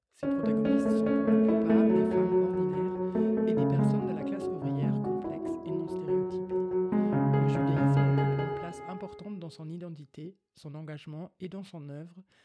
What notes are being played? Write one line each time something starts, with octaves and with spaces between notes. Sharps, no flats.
C#4
A3
C#4
A3
C#4
A3
E4
A3
F#3
F#3
F#3
F#3
F#3
F#3
A3
A3
C#3
G#3
F#4
C#4
F#4
C#3
G#3
F#4
E4
E4
F#3
F#3
F#3
F#3
F#3
F#3
G#3
C#3
G#4
C#3
C#3
G#4
G#4
G#4